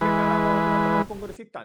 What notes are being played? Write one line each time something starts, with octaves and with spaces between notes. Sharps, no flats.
E3 G#3 B4